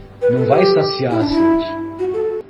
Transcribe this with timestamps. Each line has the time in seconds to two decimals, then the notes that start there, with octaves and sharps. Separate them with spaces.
0.22 B4
0.37 A4
0.51 G4
1.11 E4
1.20 D4
1.30 E4
1.99 F#4
2.14 A4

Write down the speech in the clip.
não vai saciar a sede.